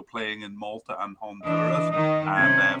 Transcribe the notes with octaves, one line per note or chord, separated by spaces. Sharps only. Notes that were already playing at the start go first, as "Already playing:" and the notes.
E3 D4 D#5
D#3 D#4 D#5
C3 C#4 G#6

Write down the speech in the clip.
playing in Malta and Honduras, and uh,